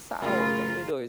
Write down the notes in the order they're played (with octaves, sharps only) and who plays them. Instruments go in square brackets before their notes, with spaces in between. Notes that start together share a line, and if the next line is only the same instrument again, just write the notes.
[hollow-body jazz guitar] F#2 F#4 G#4 [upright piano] A2 C#3 [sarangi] F4 [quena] A#4